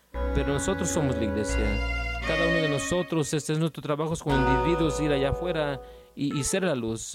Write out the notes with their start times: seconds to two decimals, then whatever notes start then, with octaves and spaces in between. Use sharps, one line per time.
0.14 B1 C#4 B4
0.46 F2
0.89 E2
1.49 A#1 F5
2.22 C#4 D#5
4.30 A1 F#3 G#3 B3 A#5 F#6
6.31 A4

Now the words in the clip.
pero nosotros somos la iglesia. Cada uno de nosotros, este es nuestro trabajo como individuos, ir allá afuera y, ser la luz.